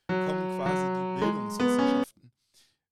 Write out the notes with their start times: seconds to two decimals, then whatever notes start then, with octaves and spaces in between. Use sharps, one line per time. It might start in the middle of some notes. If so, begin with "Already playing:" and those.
0.09 F#3
0.66 F#3
1.22 G#3
1.60 B3
1.79 C#4